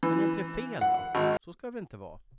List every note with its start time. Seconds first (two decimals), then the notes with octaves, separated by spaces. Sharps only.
0.03 E3
0.81 F#5
1.15 G#1